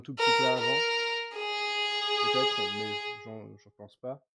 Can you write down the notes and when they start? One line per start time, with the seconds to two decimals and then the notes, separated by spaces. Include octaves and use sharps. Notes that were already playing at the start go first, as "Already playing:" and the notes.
0.19 A#4
0.58 A#4
1.38 G#4